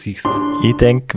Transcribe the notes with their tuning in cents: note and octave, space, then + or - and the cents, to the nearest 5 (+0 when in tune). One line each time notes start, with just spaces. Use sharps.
D4 +0 C6 +0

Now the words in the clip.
siehst. Ich denke,